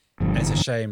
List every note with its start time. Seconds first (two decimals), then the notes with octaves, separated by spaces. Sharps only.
0.20 G1 G2 D3 F3
0.37 E3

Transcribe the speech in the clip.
And it's a shame.